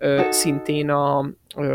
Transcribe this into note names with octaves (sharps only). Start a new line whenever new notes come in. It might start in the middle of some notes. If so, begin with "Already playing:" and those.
D#4 F#4 A4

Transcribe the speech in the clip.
szintén a